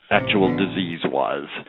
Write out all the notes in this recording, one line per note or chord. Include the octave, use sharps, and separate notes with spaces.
A1 C3
E3
A1 B2 D3
B3
C3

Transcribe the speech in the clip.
actual disease was.